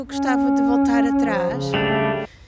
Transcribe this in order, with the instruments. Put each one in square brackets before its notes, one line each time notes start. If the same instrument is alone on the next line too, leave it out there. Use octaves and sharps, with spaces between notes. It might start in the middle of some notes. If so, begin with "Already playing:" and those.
[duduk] C#4
F3
C#3
[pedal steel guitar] G3 A3 D4